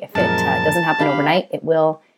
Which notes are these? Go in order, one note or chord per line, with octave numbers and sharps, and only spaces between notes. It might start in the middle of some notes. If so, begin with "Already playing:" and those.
F#2 A#2 F3 G#3 A#4 A5
D4 G4 F5 B5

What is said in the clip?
If it uh, doesn't happen overnight, it will